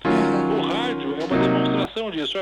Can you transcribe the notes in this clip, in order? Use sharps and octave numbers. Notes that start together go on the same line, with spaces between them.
D#3 F#3 C#4 F4
C3 F#3 A#3 D#4